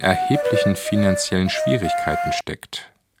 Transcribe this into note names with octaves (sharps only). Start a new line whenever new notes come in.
F#5
D5
B4
D5
D#5
D5
F5
D#5
F5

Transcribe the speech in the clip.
erheblichen finanziellen Schwierigkeiten steckt.